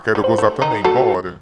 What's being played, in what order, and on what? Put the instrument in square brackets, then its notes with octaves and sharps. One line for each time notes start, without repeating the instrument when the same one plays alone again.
[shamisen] G3
[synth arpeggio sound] C5
[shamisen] A3
D#3 D#4
[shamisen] A3 A4 [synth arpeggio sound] F#4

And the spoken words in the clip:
Quero gozar também, bora.